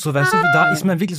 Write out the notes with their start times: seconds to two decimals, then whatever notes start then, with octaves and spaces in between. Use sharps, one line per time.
0.20 F#4
0.32 A4
0.43 F5